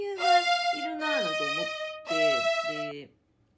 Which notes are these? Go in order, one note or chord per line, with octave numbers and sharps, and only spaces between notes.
F5
D#5
E5